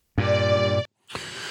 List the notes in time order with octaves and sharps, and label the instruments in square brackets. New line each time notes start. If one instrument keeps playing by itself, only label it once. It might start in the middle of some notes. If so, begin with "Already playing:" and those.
[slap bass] G2 A#2 [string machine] D5